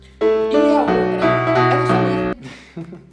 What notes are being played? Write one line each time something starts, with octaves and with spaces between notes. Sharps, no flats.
A3 E4
A3 D4
B1 F#4
B2 E4
E4
B2 F#4
B1